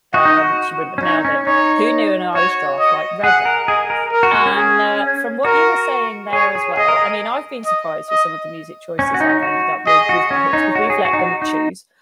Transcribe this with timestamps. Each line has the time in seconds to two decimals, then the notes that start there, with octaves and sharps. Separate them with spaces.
0.14 F#4 D#5
0.25 D#4
0.37 F#4
0.98 C#4
1.03 D#4 C#5
1.25 C#4
1.47 D#4 C#5
2.35 F#4 C#5
2.79 D#5
3.24 G#4 F#5
3.45 A#4
3.68 G#4 D#5
3.90 A#4
4.12 A#4
4.23 F#4
4.34 F#4
4.46 C#4
4.56 G#4
5.45 F#4 A#4
6.33 G#4 C#5
6.55 G#4
6.77 G#4 D#5
6.88 A#4
6.99 G#4
7.66 D#5
8.10 D#5
8.99 C#4
9.14 F#4
9.20 D#4
9.43 F#4
9.87 G#4 D#5
10.09 F#4
10.31 C#4 C#5
10.53 D#4
10.75 F#4
10.90 G#4
11.05 F#4
11.13 D#4
11.19 F#4
11.42 D#4